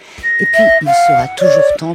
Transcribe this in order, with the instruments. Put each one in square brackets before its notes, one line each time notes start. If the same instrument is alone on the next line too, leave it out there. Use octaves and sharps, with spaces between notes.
[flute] A#6
[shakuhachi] E5
[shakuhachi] F5 [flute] F#5
[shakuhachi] C#5 [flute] D5